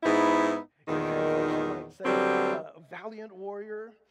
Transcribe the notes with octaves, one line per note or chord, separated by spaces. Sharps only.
G#2 B3 D#4 E4
E2 A#2 D#3
D3 F#3 G3 B3 C4